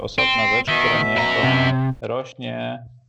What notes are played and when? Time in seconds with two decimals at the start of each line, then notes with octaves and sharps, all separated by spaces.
0.19 C4
0.68 B2 D#3 E5
1.16 F#2 A#5
1.43 C3